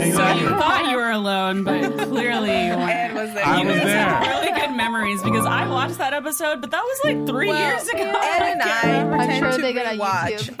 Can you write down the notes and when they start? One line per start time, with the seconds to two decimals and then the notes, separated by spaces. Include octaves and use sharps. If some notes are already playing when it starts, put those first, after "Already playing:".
Already playing: E3 G3 A#3 C#4
0.16 D6
0.46 E6
0.58 A#5
0.66 C#6
0.76 D6
1.65 D3 A3 C#4
2.48 E5
2.55 F5
3.45 D3 F3 C#4
4.05 C#6
4.13 A#5
4.19 A5
4.27 G5
4.34 F5
4.56 A5
4.79 A#5
5.02 C#6
5.24 A#2 F3 C#4 D6
5.31 C#6
5.40 D6
7.04 D3 A3 D4
7.93 E5
8.38 F5
8.83 E3 A3 D4 F5
9.12 A5
9.42 F6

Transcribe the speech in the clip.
So exactly. you thought you were alone, but clearly you weren't. was there. I You was guys have there. really good memories because I watched that episode, but that was like three Well, years ago. Ed and can't I remember. I'm tend sure to they get on rewatch YouTube.